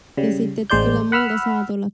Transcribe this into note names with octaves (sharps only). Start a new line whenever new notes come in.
C#3 G3
A1 G#3 C5 D5 G6
F#5 B5 E6 F6